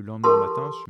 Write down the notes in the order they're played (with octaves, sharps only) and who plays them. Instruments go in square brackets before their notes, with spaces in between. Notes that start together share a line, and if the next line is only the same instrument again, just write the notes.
[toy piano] G4 A4 A#4 A5 C6